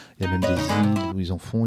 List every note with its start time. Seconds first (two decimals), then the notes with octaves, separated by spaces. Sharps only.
0.23 D#4
0.42 B3 C#5 D#5
0.57 C#3 D#4
0.69 D3 G#3 B3
0.83 C3
0.96 E4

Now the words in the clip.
il y a même des îles où ils en font.